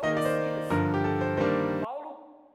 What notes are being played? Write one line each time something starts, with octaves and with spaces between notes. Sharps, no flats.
D#3 A#3 D#4 D#5
D5
C5
G2 D3 F3 A#4
G4
A4
C5
D#3 G3 A#3 D4 C5